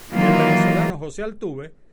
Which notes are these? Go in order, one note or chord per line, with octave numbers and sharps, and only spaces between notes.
D#3 E3 F#3 A#3 F4